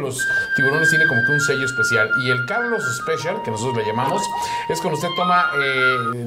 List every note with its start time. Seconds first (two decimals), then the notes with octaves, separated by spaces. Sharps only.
0.19 G6
1.40 F6
2.60 G6
2.81 F6
3.00 D#6
3.20 A#5
5.01 C6
5.21 D#6
5.41 F6
5.62 G6
5.76 F6
5.91 D#6